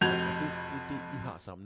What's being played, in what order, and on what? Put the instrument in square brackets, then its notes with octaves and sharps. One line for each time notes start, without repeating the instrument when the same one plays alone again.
[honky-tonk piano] F1 F2 F#4 G6 G#6 F7